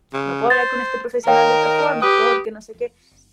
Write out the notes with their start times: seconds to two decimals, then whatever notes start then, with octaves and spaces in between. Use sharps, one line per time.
0.13 C#3
0.50 C5 A6
1.27 D#3 A#4 C#5 F5 G5
2.02 G4 B4 D#6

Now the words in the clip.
no puedo hablar con este profesional de esta forma, porque no sé qué.